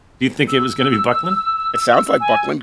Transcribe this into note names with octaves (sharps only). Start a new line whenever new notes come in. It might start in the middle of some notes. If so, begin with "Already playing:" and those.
E6
G#5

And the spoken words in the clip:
do you think it was going to be Buckland? It sounds like Buckland.